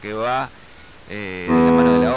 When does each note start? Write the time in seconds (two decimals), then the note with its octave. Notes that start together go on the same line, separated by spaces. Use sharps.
1.48 E2 B3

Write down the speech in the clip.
que va eh, de la mano de la